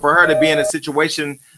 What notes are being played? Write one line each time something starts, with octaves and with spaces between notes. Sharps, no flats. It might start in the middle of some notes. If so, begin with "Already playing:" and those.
D5 D#5 G5